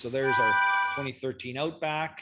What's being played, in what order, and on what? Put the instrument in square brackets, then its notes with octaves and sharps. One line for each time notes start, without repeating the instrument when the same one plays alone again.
[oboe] G5 [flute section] B5 [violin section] D6 F#6 D7